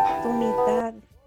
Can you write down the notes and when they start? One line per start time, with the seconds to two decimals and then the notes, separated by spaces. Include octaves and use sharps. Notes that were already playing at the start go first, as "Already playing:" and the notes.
Already playing: B3 G4 B4 G5 A5
0.09 E4
0.26 G4
0.41 B4
0.58 B3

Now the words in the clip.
tu mitad?